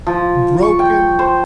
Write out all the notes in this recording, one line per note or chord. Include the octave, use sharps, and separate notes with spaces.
F3
C#6
G5
C5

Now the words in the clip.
Broken